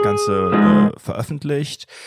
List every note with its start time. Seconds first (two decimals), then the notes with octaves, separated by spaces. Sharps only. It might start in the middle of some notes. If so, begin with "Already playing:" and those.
Already playing: G#4
0.52 G#2 F3 G#3